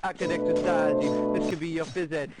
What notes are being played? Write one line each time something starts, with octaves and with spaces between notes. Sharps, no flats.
B2 A3 D4 B4
C5
B4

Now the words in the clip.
I could exercise you. This could be your phys ed.